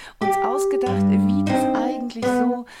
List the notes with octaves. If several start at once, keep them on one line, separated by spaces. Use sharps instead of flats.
G4
G2
C4 D#4
B3